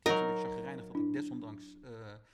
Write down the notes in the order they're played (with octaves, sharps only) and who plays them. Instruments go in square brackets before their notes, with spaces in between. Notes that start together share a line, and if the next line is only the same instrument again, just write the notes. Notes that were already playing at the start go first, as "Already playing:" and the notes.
[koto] F#3 D#4 [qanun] A#4
[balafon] D4 E4